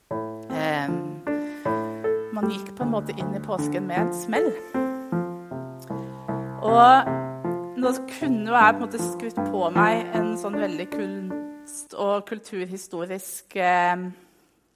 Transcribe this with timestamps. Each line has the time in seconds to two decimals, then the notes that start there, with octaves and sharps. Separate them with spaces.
0.11 A2
0.50 C4
0.88 F3
1.27 D4
1.65 A2
2.04 A4
2.43 G3
2.81 D2
3.20 D2
3.58 D3
3.97 F3
4.35 A4
4.74 C4
5.12 F3
5.51 C3
5.90 C2
6.28 C2
6.68 C3
7.06 C3
7.44 F3
7.83 C4
8.21 C3
8.61 G2
8.99 F3
9.37 G2
9.76 F3
10.14 F3
10.53 D4
10.92 D4
11.30 D4